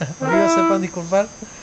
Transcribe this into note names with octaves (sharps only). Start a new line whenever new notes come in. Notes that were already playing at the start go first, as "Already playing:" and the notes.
C4
A#4
E4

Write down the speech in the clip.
Amigos, sepan disculpar.